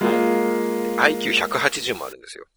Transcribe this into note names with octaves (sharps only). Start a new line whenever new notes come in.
G#3 A#3 F4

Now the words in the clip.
はい。で、IQ180 もあるんですよ。